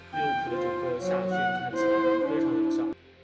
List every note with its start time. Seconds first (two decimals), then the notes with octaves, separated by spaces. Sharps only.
0.14 G5
0.50 F4 C5
1.01 F#3 C#5
1.33 F#5
1.73 E4 C5
2.23 D4 E4